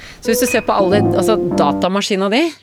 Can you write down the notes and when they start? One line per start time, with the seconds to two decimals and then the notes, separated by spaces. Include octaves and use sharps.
0.25 B3
0.47 D#7
0.79 F3
0.92 A1
1.05 F3
1.51 G2